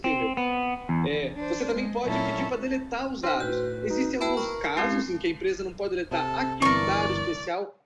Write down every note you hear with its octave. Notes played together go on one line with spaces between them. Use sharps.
C4
B3
E2
D4 C5
G#3
A#2 F#3 C#4 E4 A4
D4 D#4 C5
A2 F#4 B4 G6
D#4
E4 G5 A5 B5
A#4 C#6
G#3 C4 E4 G4
C3 A4
G1 E3 A#4 D5 C#6